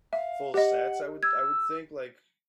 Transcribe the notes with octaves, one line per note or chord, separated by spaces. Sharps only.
E5 F5
G4 D#5 F#5
E6 G#6